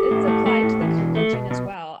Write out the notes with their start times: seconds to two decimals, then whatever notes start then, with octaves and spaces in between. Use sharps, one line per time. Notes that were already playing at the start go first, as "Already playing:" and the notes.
Already playing: G4 A4
0.11 A2
0.28 A3
0.46 A3
0.63 A2
0.81 E3
0.98 B2
1.15 A3
1.33 B2
1.51 B2